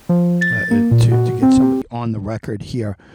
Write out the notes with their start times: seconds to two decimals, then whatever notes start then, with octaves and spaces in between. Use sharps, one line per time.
0.09 F3
0.41 A6
0.71 A#3
0.91 A#2
1.11 F#4
1.42 C4
1.62 G4